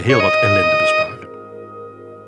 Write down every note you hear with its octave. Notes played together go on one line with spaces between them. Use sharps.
C#5
D#5